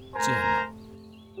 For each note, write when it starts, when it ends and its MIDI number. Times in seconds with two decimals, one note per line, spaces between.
0.15 0.64 70
0.15 0.64 72
0.15 0.64 80
0.15 0.64 82